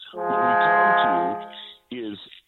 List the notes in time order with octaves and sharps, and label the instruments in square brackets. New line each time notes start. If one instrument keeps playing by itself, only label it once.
[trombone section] F3 G#3